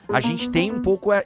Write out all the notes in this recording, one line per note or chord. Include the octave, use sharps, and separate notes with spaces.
G#3
A#3
B3
C4
B3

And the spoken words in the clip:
A gente tem um pouco.